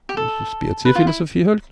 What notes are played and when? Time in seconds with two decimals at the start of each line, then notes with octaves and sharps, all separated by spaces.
0.09 G4
0.17 A4
0.85 B4
0.95 F4
1.07 E4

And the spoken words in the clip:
Das ist BRC-Philosophie halt.